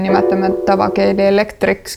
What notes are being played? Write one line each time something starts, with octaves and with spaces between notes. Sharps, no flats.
F4 F#4 G#4 B4 D5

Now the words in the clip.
nimetame tavakeeli elektriks